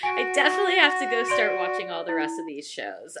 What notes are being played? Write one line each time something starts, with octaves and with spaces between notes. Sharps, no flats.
F#4 G#5 D7
D5 C6 D7
E4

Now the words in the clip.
I definitely have to go start watching all the rest of these shows.